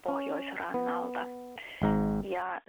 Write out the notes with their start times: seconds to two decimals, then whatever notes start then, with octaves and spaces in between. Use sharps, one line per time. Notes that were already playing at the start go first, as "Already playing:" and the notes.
0.08 C#4
0.74 B3
1.82 G#1 G#2 A#5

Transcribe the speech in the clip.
pohjoisrannalta. Ja